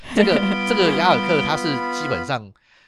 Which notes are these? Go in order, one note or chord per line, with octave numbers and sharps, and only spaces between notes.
G3 B3 F4 B5